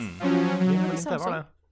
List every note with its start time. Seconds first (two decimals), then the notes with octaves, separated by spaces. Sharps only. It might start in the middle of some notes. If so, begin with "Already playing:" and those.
0.20 F3 F#3 C#4
0.60 F#3